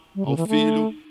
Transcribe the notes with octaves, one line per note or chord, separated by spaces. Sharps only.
G3
C#3
E3
A3